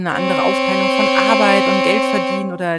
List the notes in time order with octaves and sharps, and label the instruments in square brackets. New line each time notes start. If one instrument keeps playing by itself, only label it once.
[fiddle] C4 C#5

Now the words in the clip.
eine andere Aufteilung von Arbeit und Geld verdienen oder